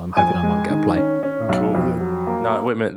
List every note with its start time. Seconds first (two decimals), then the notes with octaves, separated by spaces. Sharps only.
0.17 F2 G#5
0.43 G#3
0.70 D#3
0.96 C#4
1.23 C#4
1.49 B1
1.75 F2
2.01 F#3
2.27 A#3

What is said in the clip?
I'm hoping I might get a play. Oh, cool. Brilliant. No, wait a minute.